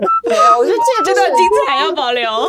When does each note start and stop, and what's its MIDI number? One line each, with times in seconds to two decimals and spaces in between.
0.06 0.18 88
0.24 0.36 70
0.38 0.53 87
0.59 0.74 70
0.77 0.91 82
0.93 1.06 88
1.08 1.26 71
1.32 1.48 82
1.51 1.64 83
1.67 1.82 85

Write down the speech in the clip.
没有，我觉得这个这段精彩要保留。